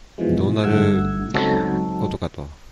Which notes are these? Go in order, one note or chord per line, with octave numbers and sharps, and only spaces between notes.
B2 E3 F3 G#3
G1 G2 A3 F#5 E6 G#6
C#2 F#3 C4 D#4 F#4 A4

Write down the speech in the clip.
どうなることかと。